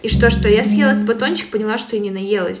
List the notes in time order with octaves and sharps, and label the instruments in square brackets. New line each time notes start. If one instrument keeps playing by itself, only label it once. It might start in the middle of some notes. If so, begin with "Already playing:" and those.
[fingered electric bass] C#2 C3 F3 G#3 [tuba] F#3
[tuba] G#3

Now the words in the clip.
И что, что я съела этот батончик, поняла, что я не наелась.